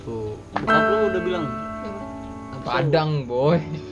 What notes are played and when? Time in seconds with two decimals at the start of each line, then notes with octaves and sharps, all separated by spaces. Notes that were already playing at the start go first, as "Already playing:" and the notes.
0.67 A3 E6 G6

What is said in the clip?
Tuh bokap lu udah bilang. Apa? padang boy?